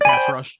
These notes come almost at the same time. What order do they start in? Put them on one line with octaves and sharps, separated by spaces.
D5 G#5 B5 G5 C5